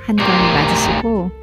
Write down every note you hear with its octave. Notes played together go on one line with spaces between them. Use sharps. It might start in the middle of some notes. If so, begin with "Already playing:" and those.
A3 G4 A#4 C5 D5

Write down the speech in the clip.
한가위 맞으시고